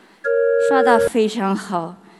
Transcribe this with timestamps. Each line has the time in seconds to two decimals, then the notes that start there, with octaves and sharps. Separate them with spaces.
0.25 A#4 C#5